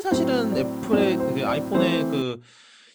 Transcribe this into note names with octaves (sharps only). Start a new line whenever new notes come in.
A2 F#3 C4 C5
D5
A2 F#3 C4 D5
C5
D5
E3 A3 C4 C5